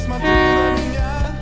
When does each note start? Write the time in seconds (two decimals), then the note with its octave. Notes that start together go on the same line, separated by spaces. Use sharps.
0.21 D#4 F#4